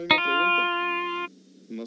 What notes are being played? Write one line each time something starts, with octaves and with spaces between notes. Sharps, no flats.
D#4
F4